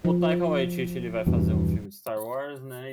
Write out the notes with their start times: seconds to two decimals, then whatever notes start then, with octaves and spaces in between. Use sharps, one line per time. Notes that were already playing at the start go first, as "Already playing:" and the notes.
0.05 F3
1.26 E2 G2 B2